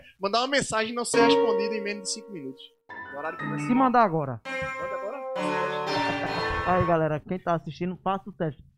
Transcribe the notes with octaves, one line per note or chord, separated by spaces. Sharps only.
C#4 A#4
B5 A6
F#6
E6
D3 G#3 D#6 A#6
D#6 C#7 D#7 E7
A#5
C4
D3 F#3
C#3 G4
E2 A3 B3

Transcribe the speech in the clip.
mandar uma mensagem e não ser respondida em menos de 5 minutos. Em horário Se comercial. mandar agora. Manda agora, faça o teste. Aí, galera, quem tá assistindo, faça o teste.